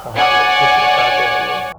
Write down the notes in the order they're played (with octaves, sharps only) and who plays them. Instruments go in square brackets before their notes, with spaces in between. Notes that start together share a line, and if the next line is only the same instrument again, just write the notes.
[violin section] C#5 D5 F#5 G#5